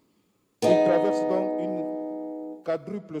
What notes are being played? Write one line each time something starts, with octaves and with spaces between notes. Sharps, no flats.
B3 D#4 G#4